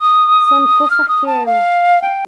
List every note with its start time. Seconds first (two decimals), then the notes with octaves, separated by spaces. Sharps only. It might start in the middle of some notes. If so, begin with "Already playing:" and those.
Already playing: D#6
0.90 F6
1.08 D#6
1.27 A5
1.46 F5
2.02 G5